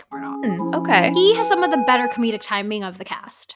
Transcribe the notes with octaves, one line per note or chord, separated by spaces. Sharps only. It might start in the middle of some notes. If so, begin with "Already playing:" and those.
C#4 G#4
F3 C#4 E4
B4 G#5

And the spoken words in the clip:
him or not. Hmm, okay. He has some of the better comedic timing of the cast.